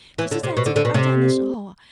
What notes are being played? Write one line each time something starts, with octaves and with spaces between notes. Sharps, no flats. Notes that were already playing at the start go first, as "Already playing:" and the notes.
E3
D3
C3
B2
D3
D3
B2
C3